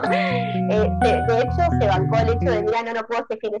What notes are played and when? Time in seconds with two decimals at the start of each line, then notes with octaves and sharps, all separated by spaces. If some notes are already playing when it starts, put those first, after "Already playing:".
0.06 F#3 F5
0.31 B2
0.54 F#3
0.77 E2
1.01 B3 F#5
1.24 B2
1.48 E2
1.72 B2
1.95 D3
2.18 F2
2.42 F3